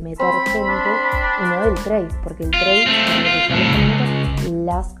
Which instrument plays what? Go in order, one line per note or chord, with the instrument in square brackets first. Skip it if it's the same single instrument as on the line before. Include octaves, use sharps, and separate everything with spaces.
[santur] C4 [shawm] B5
[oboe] D4
[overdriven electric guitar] F4
A3 C4
F4
C2 A2
C#2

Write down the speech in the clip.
meter gente y no del trade, porque el trade, por lo que ya les comento, las